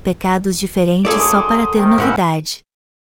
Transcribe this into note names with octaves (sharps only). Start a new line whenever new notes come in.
F#2 G#4 A4 D5 C6 D#6
C3 D#3
G#2 A#3 C4 F#5 B5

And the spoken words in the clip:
pecados diferentes só para ter novidade.